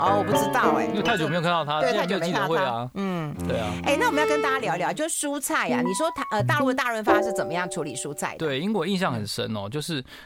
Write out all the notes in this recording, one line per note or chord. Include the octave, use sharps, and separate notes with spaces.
G#1 D#4 B4 D#6
C#3 G4 C#5 D5 A5 G7
A3 A#3 D#4 E4 A4
F#6 G#6 D#7 E7 F#7
E5 F5
F2
D#4
A4
D#3
B3
B5
C#6
B2
C4
E4 F#4 G4 C5 D5 G5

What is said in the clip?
哦，我不知道哎，因为太久没有看到他，对，太久没看到他。嗯，对啊。哎，那我们要跟大家聊一聊，就是蔬菜呀，你说他呃大陆的大润发是怎么样处理蔬菜的？对，因为我印象很深哦，就是。